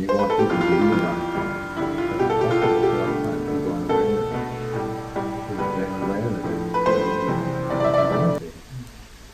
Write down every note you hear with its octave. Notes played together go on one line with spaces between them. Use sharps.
C5
B4
A4
G4
F2 E3 G3 F4
F4
G4
F4
F2 E3 G3 F4
G2 D3 G3
G2 D3 G3 E4
F4
B2 G3 G4
A4
G4
F4
B2 G3 A4
G4
G2 D3 A3
G2 D3 A3
B2 A3 A4
B2 A3
A2 G3
A2 G3
G2 D3 G3 B4
G2 D3 G3
A2 F3 A3
B4
A2 F3 A3 C5
E2 C3 E3 G3
E2 C3 E3 G3 D5
D5
E5
D5
E5
F2 D3 A3 D5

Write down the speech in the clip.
you want people to realize that that's possible. So oftentimes people aren't aware of it. They're aware of that is even a possibility.